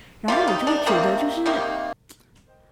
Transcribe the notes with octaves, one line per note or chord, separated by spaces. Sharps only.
C3 G3 A#3 F4
D#4
D4
C3 D#3 G3 A#3 C4
C3 D#3 G3 A#3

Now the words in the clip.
然后我就会觉得就是。